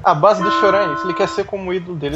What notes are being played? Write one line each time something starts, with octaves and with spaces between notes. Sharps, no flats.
E4 D5 C6 E6 F#6